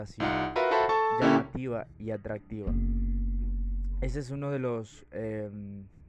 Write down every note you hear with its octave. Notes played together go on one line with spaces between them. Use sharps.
C2 D#4 F4 F#5
F4 F#4 A#4 B4 E5
F4 F#4 A4 C5 E5 B5
A4 A5 C#6
D3 A#3 C#4 E4 G4 C#5
F#1 B3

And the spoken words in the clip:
así llamativa y atractiva. Ese es uno de los, em,